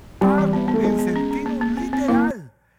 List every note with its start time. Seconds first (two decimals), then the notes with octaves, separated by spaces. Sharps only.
0.21 G3 C4
0.38 E3
0.53 B3
0.68 B3
0.74 A3
0.84 G#3 B3
0.99 B3
1.16 C#4
1.31 C#4
1.46 A#3
1.61 A#3
1.77 C4
1.93 C4
2.08 A#3 E4